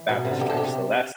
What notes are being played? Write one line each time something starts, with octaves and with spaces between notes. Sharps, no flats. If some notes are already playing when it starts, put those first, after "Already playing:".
Already playing: E3
B2 B4
C3 B4
D3
G4
A4
C3 G4